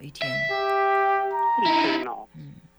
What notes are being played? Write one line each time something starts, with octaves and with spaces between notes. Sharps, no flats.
E5
G4
A#5
D#4 E4